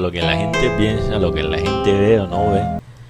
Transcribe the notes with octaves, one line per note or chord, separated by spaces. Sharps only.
E3 F5
F#1 C#2 G#4 C5
G4
C4
E2 G#3 F5